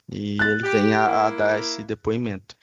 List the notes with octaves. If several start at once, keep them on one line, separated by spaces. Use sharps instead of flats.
F#6 A6
G4
A#3 E4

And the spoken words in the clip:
E ele vem a, a dar esse depoimento.